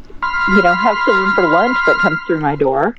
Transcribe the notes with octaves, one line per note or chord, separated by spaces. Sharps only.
B5 C6 F6